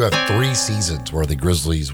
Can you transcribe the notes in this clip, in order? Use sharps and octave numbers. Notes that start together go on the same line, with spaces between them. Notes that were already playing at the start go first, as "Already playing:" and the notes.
C4 C#5 D5 G#5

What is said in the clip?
have three seasons where the Grizzlies